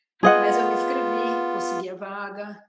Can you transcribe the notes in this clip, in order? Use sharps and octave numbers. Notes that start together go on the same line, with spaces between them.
B3 F4 G#4 D#5 F#5